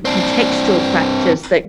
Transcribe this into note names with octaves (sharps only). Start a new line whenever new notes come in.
C4 D4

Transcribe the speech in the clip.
contextual factors that